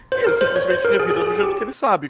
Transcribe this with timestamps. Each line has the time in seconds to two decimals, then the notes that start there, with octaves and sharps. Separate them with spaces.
0.12 C5
0.27 A#4
0.41 C5
0.56 C#5
0.70 C5
0.85 A#4
1.00 G#4
1.11 G#4
1.22 G#4
1.32 G#4
1.43 G4